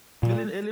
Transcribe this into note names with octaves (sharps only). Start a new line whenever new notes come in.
A#2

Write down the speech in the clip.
ele, ele